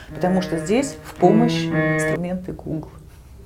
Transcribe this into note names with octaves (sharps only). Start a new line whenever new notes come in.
D#3
E3
D#3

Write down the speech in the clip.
Потому что здесь в помощь инструменты Google,